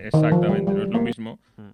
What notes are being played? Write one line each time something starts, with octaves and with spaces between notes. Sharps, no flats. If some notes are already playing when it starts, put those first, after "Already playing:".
D#3
F3
G3
G3
A#3